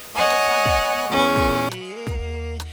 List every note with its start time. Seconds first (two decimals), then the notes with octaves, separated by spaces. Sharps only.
0.15 C#5 D#5 F#5 G#5
1.10 E2 C#4